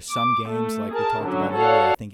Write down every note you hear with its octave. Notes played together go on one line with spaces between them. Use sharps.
D6
A3
G#4 A#4 A5
D3 F#3 C#4
F#4 A4 C#5 D5 F5 F#5